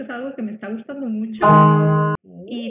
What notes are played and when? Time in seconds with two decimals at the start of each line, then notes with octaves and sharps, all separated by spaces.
1.42 D#3 G#3